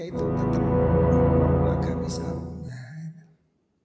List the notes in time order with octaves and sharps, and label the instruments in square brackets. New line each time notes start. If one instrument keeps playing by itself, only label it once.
[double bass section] A1 E2 C#3 F3 F#3 B3